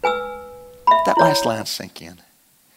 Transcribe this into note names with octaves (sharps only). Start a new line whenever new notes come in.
B4 G#5 D#6 E6
E5 B5
E4 C#5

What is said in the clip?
Let that last line sink in.